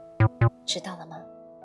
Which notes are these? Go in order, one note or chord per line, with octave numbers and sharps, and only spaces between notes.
A2
A#2